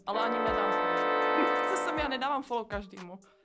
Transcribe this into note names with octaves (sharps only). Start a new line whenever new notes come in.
F3 A3 B3 D4 D#4 A4